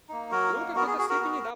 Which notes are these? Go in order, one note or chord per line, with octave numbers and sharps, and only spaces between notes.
A#3 D#4
F#3 F#4 A#4
A#3 D#4
B3 F#4 A#4
G#4
F#4 G#4
F#4 A#4
B3